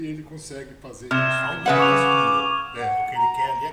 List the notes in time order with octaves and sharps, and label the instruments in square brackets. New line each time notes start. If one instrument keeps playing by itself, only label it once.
[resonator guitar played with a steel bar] C3 [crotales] F6 G#6 E7
[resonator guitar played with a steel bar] C#3 B4 F#5 [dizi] E5
[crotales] C#6 F7 [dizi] D6
[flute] F#5
A#5